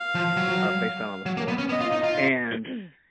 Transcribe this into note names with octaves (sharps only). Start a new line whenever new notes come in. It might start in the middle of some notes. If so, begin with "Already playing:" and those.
Already playing: F5
F3
F#3
F#3
A#3
B3
C#4
B3 D#5
F4
D#4
F4